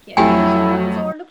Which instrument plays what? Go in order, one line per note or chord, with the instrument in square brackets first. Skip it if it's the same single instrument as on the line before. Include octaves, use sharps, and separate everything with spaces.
[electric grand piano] F2 A3 [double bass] F#3 [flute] E4 [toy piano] G4 G5 G#5